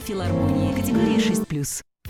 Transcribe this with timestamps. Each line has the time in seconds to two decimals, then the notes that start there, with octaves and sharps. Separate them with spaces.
0.16 G1 F#2 A#3 C4 C#4
0.88 D#3 G3 A3 A#3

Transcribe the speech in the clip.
филармонии категории 6+.